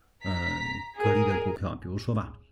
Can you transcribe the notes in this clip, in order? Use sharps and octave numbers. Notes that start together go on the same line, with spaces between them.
A#5 B6
G#4 A#4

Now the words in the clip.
呃，格力的股票，比如说吧，